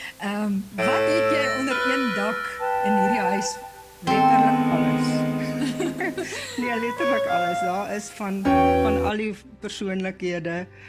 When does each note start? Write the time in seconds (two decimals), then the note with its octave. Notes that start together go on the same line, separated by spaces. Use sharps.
0.78 A2 E6 D7
1.41 E6 A6 A#6
1.71 B4 F6
2.60 B4 G5 A5
4.07 D#3 G#3 B3 C4 A4
6.62 B4
6.99 C#5
7.29 F5
8.45 E2 C#4 F#4 C#5 G5